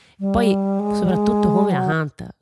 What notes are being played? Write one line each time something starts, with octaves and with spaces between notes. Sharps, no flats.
G3
G#3
G3
G#3
F#3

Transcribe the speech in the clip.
e poi soprattutto come la canta.